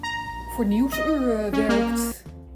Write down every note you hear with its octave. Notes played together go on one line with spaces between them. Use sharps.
A#5
D#5
C#4
A#3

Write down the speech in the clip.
voor Nieuwsuur uh, werkt,